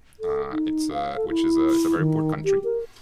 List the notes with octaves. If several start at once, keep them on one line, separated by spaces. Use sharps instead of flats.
A4
D#4
F5
A4
E4
D#3
G4
A#4